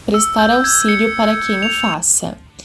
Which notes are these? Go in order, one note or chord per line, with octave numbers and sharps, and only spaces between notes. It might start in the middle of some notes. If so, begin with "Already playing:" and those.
E6
G6
G#6
C#7
F7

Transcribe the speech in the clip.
prestar auxílio para quem o faça,